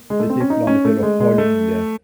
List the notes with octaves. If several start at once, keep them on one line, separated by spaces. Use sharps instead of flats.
G#3
A3
C4
C#4
D#4
C#4
A3
G#3
G#3
A3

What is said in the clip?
disiplene til å holde